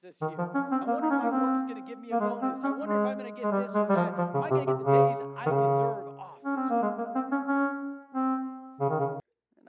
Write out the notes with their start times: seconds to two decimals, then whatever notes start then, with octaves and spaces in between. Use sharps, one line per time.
0.21 D#3
0.38 F3
0.55 C#4
0.72 C4
0.87 A#3
1.02 D#4
1.10 C#4
1.23 A#3
1.31 C4
2.12 A#3
2.20 G#3
2.42 C4
2.63 C#4
2.85 G#3
3.43 G#3
3.52 G3
3.75 G#3
3.89 G3
3.96 F3
4.18 F3
4.34 C#3
4.51 C3
4.67 C3
4.85 C#3
5.46 D#3
5.50 C#3
6.45 C#4
6.57 C4
6.70 A#3
6.82 G#3
6.98 A#3
7.15 C4
7.32 C#4
7.48 C#4
8.15 C4
8.80 C#3
8.90 D#3
8.99 C#3